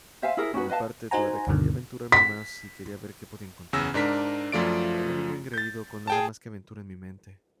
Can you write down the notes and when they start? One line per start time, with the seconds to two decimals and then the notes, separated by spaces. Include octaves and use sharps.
0.22 C5 E5 F5 G#5
0.37 E4 G#4 A#4 E5
0.54 C#4 D#4 F#4 B4
0.69 B4 D#5 F5 A5
1.11 D#4 F#4 C5 F#5 G#5 A#5
1.47 D2 G2 B2 D3 D#3
2.12 B6
3.73 E2 C#3 C#4 E6 A#6
3.94 G#2 D4 A#4 B6
4.52 F#2 F3 A3 F4 D5 D7
5.54 G6 A6
6.07 G#4 G5 A5